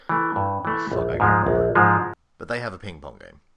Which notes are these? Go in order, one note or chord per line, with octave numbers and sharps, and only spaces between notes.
E3 A3
G2
E3 A3
A#1
G#2 F3 G#3
A#1
G#2 F3 G#3